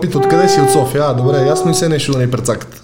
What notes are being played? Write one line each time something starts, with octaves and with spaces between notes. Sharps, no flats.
G4
F#4